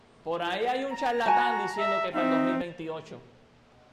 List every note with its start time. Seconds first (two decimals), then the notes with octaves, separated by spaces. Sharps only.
0.90 A#5
1.26 F#4 G#5 A5
1.78 E5
2.14 C4 D#4 E5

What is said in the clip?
Por ahí hay un charlatán diciendo que para el 2028.